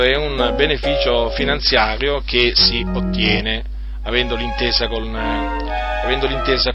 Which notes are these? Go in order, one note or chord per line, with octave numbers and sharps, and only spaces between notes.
D#4
B3 C4 B4 C#5 D5 G#5
G4 A4 C#5 D#5 F5 G5
E3 F#3 B3
F#2
D#5
E4
G#1
C#5 G#5
D3 D4 C5 F5 A#5
D#5 F#5 G#5 A5
F3 D#5 E5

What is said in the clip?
è un beneficio finanziario che si ottiene avendo l'intesa con, avendo l'intesa